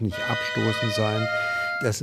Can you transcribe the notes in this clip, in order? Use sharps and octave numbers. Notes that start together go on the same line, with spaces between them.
B4 D#5
F5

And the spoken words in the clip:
nicht abstoßend sein. Das